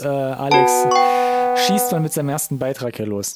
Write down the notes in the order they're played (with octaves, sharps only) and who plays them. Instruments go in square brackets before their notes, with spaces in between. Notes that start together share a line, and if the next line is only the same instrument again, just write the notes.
[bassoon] B3 [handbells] F#4 A5
[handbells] G5 C#6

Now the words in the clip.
äh, Alex schießt dann mit seinem ersten Beitrag hier los.